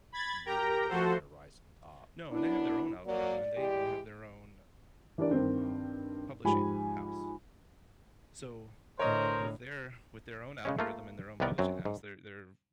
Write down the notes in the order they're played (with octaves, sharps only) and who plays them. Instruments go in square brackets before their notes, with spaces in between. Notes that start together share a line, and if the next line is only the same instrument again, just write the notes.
[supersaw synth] B5 G#6 A6
G4 A#4 G5 A#5
F3 A3 F#4 A4 C5
[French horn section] F#2 B3 D4 [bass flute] E4
[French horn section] F#3 A#3 [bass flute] D5
[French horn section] E3 G#3 G4
[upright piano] E3 D4 G4 A#4 D5
G2 D#3 C4
G#2 F3 G4 G#5 B5
[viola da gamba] A2 D3 [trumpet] A#4 [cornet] C5 [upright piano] C#5 D#5
[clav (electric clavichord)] C#3 G#3 C#4
A3 A#3 F4
C2 C3 D#3 B3 A#4 D5
F#2 F#3 C4
G#2